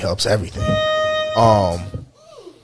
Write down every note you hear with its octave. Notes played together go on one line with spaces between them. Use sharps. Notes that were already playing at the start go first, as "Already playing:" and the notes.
D#5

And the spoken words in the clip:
helps everything. Um,